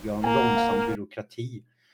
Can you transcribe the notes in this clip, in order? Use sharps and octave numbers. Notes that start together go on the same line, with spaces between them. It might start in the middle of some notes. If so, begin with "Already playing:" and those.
A#3 G#5
F#5
F5
A#4